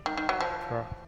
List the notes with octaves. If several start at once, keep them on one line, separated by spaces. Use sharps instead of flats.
D#3
D#3
F#3
F3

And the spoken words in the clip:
是，